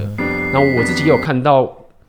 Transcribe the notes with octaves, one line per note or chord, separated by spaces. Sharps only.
F2 C3 G3 B3 D4 C7
C7
B6
F2 C3 G3 B3 D4 B6
C7